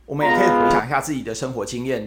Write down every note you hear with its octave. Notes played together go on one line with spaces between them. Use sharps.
G#3 B3 F4 A#5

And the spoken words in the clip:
我们也可以回想一下自己的生活经验。